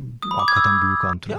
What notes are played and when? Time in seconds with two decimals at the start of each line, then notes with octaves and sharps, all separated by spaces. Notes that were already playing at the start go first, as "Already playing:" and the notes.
0.22 D#6
0.31 B5
0.39 D6
0.48 G#6
0.56 E6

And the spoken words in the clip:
hakikaten büyük antrenör.